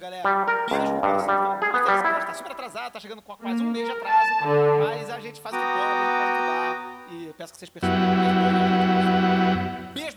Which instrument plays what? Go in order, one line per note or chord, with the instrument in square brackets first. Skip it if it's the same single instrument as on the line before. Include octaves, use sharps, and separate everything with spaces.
[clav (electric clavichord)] G3
A#4
C#2
G2
G3
G#4
B3
G3
E4
[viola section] A#3
A#4
A5
D3
[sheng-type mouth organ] B3 F#4 G5 A#5 D6 D#6
[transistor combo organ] F#2 F#3 B3 E4 G4 F#5